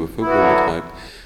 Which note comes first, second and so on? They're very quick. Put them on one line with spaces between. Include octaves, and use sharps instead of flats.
E4 B3 F#4 D3 F#3